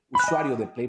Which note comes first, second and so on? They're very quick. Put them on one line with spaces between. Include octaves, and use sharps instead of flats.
B5 F#6 G#5 D#5 D6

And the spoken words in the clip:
usuario de Play